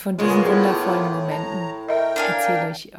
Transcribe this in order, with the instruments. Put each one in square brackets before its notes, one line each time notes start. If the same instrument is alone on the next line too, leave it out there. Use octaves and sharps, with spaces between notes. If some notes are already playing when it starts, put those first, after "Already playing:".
[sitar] A#2 C#3 G#3 [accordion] A#3 B3 F4
[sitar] A2 [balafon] G#4
[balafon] A5 [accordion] A#5
[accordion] A#4 G5 [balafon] D#5 E5
[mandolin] D4 F5 G#5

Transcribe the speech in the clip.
von diesen wundervollen Momenten erzähle ich